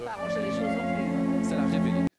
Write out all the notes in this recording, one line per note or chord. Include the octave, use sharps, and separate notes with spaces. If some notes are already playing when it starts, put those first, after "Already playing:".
F2 F3 A3 C#4 D5
F5